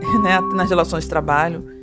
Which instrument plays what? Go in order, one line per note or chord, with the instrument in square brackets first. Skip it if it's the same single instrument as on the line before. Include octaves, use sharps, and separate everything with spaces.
[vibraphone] C#6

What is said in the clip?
né? nas relações de trabalho,